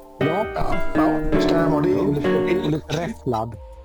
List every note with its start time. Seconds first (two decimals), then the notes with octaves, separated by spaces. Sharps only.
0.21 G4 D#5 E5 F#5
0.71 E4 F5
0.95 D#3
1.32 D3 F#3 A3
2.24 F#3 A#3 F#4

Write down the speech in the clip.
ja. Ja, ja, ska den vara. Det Och är, lite, det och lite räfflad.